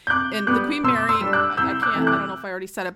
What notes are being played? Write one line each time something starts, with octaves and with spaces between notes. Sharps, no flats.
G6
C3 D6 F#6
G3 B3 D6 F#6
B2 C6 E6
D6
C6 E6
G3 D4
D6 F#6
C2 E6 G6
D6 F#6
C3 E3 A3
D6 F#6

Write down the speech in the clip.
And the Queen Mary, I, I can't, I don't know if I already said it,